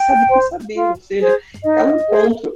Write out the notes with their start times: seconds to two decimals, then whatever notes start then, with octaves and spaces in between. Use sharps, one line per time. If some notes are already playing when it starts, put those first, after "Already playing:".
Already playing: G5
0.28 C5
0.73 F4
1.19 G#4 C5
1.63 D#4 D#5
2.08 G#4 C5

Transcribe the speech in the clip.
sabe por saber, ou seja, é um encontro